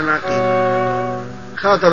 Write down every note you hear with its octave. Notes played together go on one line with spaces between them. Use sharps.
B2 G3 B3 F#4 C#5